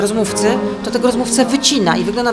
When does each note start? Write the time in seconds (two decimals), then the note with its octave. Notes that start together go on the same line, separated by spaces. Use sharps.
0.09 G3
0.26 G#2 G#3
0.46 C4
0.67 C4
0.88 A#3
1.20 A#3
1.50 C4
1.67 C4
1.83 A#3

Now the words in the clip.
rozmówcy, to tego rozmówcę wycina i wygląda